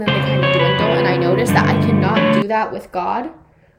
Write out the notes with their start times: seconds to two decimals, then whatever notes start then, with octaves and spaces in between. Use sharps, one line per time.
0.07 F2 C#3 C5
0.43 C#5
0.59 B4
0.77 F2 C#3 F3
1.47 G2 D3 F3 A3
2.16 D3 F3 A3 C#5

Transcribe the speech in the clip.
then they kind of dwindle. And I notice that I cannot do that with God